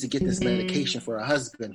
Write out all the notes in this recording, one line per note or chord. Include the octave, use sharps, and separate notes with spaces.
F#3
F#3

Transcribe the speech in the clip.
to get this medication for her husband